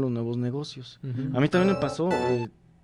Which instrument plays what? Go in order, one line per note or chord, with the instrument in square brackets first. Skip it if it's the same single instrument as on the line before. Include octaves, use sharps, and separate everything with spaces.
[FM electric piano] C3 C4
[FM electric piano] D#2 B2 [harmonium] D3 C4 C#4 [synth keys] E6
[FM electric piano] F2 F#6 B6 [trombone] B2 [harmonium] F#3 C#4 A4 [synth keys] A5